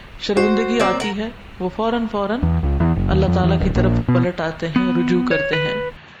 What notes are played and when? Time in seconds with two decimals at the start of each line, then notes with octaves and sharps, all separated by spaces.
0.37 F#4 C5
0.79 A#3 C4 D5
1.00 A#4 F#5
2.43 E2
2.63 C#2
2.80 E2
2.96 F#1
3.12 D#2
3.28 F2
3.43 E2
3.60 D1
3.75 A#1
4.08 B2
4.76 B3
5.31 C#5
5.53 B4